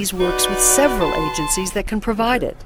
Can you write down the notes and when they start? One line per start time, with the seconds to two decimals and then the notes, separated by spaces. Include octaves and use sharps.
0.20 D#4 F#4 B4 D5
1.01 A5 C6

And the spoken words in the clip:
E's works with several agencies that can provide it.